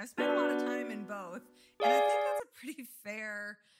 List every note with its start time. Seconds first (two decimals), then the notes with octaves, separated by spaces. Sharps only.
0.18 B3 D4 F#4 B4 D5
1.80 G#4 D5 F5 G#5